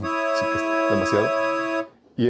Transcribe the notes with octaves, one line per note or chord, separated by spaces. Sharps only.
E4 C#5 D#6